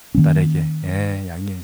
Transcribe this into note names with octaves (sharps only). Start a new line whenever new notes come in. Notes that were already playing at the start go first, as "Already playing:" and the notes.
D#3 F3 A#3 C#4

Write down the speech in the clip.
딸에게 예, 양희은